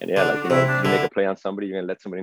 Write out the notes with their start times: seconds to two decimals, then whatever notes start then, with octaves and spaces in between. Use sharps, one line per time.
0.16 D3 D4
0.43 F#4
0.50 C3 E4
0.67 D4
0.84 D3 E4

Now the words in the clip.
and yeah, like you know, you make a play on somebody, you're gonna let somebody